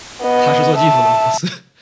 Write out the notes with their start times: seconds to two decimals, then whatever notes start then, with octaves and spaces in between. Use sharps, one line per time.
0.23 B3 D#5
0.77 E5 A5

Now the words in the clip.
他是做技术的公司，